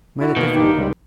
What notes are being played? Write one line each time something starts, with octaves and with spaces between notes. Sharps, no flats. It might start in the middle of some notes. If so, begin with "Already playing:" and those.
E4 F#4
B2 D#3 A#3
G2 D#4 G4
C#2 G3